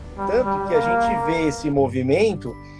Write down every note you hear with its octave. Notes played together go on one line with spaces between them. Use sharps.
G3
G3
A#3